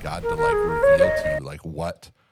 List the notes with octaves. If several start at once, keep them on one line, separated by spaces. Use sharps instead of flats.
A#4
A#4
G#4
A#4
C#5
C#5
D#5
D#5